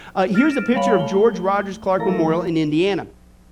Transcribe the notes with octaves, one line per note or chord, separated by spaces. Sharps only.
F6 A6 A#6 D7 E7
G3 G#3 C#5 F5 B5 F#7
A3 G7
F3 A3 E4 A4 A#4 A#5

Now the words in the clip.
Uh, here's a picture of George Rogers Clark Memorial in Indiana.